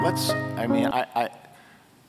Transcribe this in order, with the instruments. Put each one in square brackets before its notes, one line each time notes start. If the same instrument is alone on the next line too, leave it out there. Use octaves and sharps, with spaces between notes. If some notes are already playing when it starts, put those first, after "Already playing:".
Already playing: [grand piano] G#2 C3 [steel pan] A#5
[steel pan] D#5
C#4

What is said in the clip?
Let's, I mean, I, I